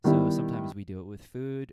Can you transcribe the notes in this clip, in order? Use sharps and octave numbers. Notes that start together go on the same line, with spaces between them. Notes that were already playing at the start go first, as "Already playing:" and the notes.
D#3 G3 B3 E4